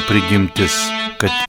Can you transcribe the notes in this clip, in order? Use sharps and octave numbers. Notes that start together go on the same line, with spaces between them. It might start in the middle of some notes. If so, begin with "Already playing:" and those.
Already playing: A3
A3
B3